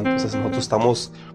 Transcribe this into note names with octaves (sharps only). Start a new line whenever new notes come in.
C4
C4
C4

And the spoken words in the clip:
Entonces nosotros estamos